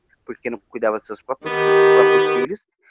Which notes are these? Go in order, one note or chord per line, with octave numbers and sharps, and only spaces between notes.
D#3 B3 G4